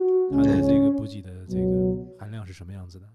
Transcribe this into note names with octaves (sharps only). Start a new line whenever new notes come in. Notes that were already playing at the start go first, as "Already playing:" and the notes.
Already playing: F#4
C#2 C#3 G#3 C#4
C#4
C#2 B2 F#3